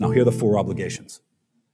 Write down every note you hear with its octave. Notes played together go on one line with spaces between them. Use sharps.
B2 E3 A3 A4